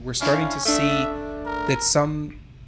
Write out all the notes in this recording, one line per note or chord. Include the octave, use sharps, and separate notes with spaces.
C#4 D4 E4 F5
A3 D4 E5
A#4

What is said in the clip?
We're starting to see that some